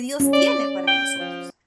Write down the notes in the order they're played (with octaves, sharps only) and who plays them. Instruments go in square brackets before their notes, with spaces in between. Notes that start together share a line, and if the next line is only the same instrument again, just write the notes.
[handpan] C#4
[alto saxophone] D5
G5
F3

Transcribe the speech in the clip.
Dios tiene para nosotros.